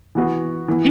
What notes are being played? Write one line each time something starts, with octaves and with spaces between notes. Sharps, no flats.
E3 B3 F#4
E3 B3